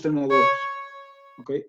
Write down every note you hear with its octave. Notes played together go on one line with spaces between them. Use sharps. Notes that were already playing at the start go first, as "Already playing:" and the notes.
C#5